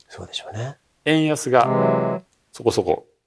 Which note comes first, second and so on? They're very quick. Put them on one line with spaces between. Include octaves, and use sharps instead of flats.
C3 G#3 E3 F#3